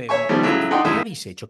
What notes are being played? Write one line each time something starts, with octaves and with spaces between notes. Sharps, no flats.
C#5 E5 G#5 C#6
B2 D#3 F3 G3
A2 C#3 F#3 E5
D4 D#4 F#5 G5 C6
A1 F#2 A2 G#3 G#4 E5